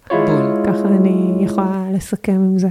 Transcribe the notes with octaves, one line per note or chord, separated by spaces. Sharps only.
G#3 E4 F4 C#5